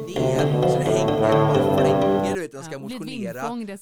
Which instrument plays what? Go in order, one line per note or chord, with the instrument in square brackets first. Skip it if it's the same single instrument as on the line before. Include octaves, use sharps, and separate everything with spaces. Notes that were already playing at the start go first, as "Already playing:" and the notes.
Already playing: [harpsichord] A3
[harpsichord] D2 [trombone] C3
[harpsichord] D3
[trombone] B2
[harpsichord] F3
[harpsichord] D2 [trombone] A2
[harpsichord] D3
[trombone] A2
[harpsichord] D3
[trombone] G2 [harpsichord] C3
[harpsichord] C3
G3